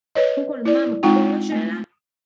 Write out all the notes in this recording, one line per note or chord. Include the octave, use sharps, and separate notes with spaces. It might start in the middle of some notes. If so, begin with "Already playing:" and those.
B4 C#5 D#5
E4 D5
G#3 C4 D#4 F4 G5
A3